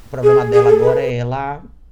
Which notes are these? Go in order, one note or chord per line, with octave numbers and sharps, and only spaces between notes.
G#4
G#4
A4
B4